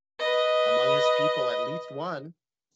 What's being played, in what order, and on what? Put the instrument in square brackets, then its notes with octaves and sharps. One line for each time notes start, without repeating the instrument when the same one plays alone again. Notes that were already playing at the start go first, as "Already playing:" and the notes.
[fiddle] B4 D#5